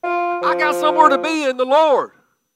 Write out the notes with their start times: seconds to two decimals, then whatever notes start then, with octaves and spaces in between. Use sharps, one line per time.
0.03 F4
0.42 F3